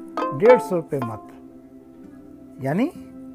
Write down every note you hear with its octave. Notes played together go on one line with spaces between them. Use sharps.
D#4 F4 C5
C#3 A4
F4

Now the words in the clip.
डेढ़ सौ रुपये मात्र। यानी